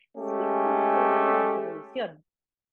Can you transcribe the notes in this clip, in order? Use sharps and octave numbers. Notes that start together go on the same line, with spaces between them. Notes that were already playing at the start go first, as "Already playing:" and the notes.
G#3 A3 C#4 G4